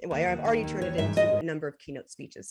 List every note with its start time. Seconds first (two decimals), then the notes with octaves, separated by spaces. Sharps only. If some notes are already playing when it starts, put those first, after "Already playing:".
0.11 D#2
0.28 D#2
0.45 D#3
0.63 D#2
0.81 E3 C#5
0.98 G#2 E5
1.16 G#2 D#5